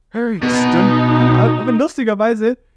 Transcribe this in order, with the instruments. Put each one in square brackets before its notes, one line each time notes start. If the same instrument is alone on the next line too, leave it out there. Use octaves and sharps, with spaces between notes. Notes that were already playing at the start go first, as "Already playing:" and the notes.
[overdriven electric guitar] B2 [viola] D#4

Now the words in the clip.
Stimmt. Aber lustigerweise,